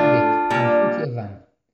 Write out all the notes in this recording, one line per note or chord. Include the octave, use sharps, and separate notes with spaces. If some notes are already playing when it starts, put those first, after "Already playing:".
Already playing: A2 A3 D4 F4
A#2 G3